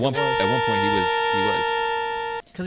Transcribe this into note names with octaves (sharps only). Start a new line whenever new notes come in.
A#4 A5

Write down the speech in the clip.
one was at one point he was he was. because